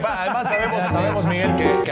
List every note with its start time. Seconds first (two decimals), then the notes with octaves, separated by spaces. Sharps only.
0.52 B6 D#7
0.90 G#1 A5
1.44 F2 F#3 F5 G#5
1.65 F#4 G4 A#4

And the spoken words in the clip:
Además sabemos, sabemos Miguel, que, que